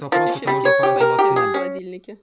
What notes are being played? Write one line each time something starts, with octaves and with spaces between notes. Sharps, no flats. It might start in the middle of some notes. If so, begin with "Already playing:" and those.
F3
C#4
G3
C#5
G4
A#4
G4
G#4
C#4